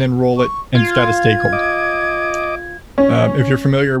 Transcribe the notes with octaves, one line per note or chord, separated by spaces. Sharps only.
C#6
F4 G#6
D#5 D6
C#4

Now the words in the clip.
then roll it, and it's got to stay cold. Um, if you're familiar